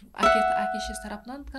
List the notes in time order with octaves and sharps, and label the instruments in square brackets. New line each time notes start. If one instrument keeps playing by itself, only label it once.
[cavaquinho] E5 F#5